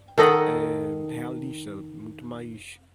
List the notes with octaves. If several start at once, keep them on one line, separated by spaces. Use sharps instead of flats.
D#3 A4 D#5 F#5